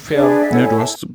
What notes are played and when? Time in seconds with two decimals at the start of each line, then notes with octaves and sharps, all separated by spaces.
0.12 D4 G#4 B4 D5
0.41 E5
0.49 E4 A4 C#5 F#5
0.61 G#5
0.73 A5